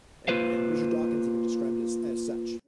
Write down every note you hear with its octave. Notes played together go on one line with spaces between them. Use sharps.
A#3 F4 B4 C5 F5